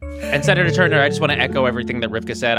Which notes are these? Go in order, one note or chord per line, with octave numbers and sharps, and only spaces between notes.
D2 C#5
A3 D5
D3 C#5
A2 A4
A2 G#4
F#3 A4
F2 F4
A3 F#4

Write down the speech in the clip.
and Senator Turner, I just want to echo everything that Rivka said.